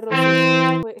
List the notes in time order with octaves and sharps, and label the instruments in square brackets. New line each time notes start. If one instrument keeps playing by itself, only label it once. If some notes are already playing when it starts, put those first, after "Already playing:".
[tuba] E3 [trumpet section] C4